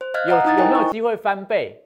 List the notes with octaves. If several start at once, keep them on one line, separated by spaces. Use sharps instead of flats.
C5
D#5 F5 F6 F#6 G#6
D#5 E5 F#5 A#5 D#6
D#4 E4 A#5 D#6 G#6 A6
E4 A#4 C5 D#5 G5 G#5
C#6